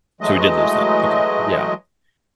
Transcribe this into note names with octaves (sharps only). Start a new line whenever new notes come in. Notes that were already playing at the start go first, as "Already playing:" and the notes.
E3 F#3 G#3 A3 D#5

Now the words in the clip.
So we did lose that. Okay. Yeah.